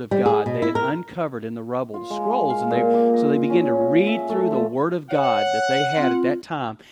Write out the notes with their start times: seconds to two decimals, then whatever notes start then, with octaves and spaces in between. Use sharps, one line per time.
0.11 G3
0.26 G#4
0.46 B2
0.62 E4
0.75 A#4
1.94 F4
2.10 G#3
2.50 F5
2.70 A#2
2.94 D6
3.14 D#5
3.50 C#4
4.07 E5
4.29 A3
4.51 F3
5.11 C#5 F#5
5.97 C4 F4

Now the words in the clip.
of God. They had uncovered in the rubble the scrolls, and they so they began to read through the Word of God that they had at that time.